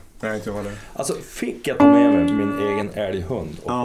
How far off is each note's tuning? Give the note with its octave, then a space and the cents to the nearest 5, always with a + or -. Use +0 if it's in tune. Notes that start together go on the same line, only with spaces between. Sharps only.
D4 -40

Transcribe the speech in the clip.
Nej, inte jag. Alltså fick jag ta med mig min egen älghund och Ja.